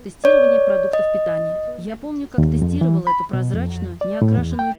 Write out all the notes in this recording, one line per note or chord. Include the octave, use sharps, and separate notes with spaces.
C#5 D5
D#5
D#2
F2
E3
B5
B2
F2
D5
A2
E2
G5